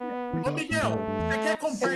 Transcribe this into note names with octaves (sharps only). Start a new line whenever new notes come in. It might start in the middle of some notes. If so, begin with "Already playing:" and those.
Already playing: B3
E3
D3
A2
A2 A3
G2
G2
E2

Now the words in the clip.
Ô, Miguel, você quer compartilhar?